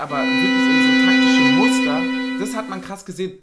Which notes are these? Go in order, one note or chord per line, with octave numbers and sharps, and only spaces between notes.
C4 B4